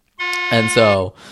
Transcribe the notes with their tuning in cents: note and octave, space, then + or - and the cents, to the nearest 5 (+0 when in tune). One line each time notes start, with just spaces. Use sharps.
F4 +20 F#5 -30 C6 +0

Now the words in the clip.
And so